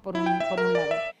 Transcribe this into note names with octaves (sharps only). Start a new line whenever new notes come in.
E4
G5
E5
A#4
D5
E5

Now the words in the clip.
por, un, por un lado.